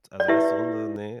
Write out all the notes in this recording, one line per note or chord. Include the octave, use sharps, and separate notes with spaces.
D5
E4 G4 B4 E5